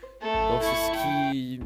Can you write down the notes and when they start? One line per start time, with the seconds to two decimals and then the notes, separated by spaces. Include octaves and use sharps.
0.22 A3 A4
0.62 E4 C#6
0.95 G5